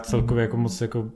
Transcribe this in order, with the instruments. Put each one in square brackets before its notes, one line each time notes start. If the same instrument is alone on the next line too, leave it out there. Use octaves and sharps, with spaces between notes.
[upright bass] G#3
A#2
F#3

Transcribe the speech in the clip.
celkově jako moc jako